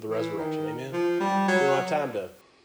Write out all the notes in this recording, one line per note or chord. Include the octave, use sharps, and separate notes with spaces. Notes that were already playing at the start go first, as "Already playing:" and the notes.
E3
D#3
F3
G3
F#3